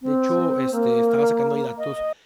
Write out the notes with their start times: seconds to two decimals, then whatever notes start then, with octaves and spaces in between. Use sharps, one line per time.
0.02 C4
0.71 A#3
1.78 D#5